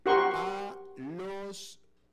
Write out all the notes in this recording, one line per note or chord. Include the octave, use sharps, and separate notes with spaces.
F#4 G4 A#4 F#5 C6 C#6